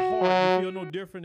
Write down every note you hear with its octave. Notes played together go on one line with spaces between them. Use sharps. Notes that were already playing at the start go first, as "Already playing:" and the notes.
Already playing: F#4
F#3